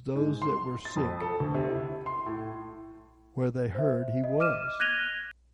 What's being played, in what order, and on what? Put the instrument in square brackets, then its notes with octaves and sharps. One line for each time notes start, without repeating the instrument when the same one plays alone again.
[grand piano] G#2
C6
A6
F2
A4
D2
C3
E4
C6
A2
[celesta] C5 E5
D#5
D6 F6 D#7 E7
F#6 G#6 A#6 D#7 F7 G7